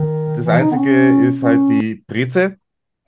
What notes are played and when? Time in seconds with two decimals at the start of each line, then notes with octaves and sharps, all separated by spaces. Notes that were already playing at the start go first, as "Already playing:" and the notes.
Already playing: D#3
0.45 E3
0.60 D#4
0.71 B3
0.77 C#4
1.40 C#4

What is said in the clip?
das Einzige ist halt die Breze,